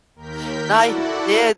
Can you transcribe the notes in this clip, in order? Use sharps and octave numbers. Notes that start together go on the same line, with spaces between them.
D#2 A#4 G6 B6
E4 F#4 A4 D5 F#5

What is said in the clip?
Nei, det,